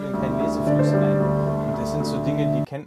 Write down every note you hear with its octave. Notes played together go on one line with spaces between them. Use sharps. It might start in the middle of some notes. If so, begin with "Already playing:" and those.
Already playing: G3 G4
D2
E4
D2
D3 D5
C5
G3 D5
D2
A3
D2
D2
D3 E5